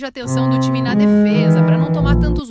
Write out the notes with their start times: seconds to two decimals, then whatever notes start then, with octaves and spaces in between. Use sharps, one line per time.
0.25 C3
0.92 G#3
1.30 D#3 E3
1.98 A#1